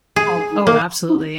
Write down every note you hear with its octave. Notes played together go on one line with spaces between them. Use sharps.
G#4
A#3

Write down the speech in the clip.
Oh, oh, absolutely.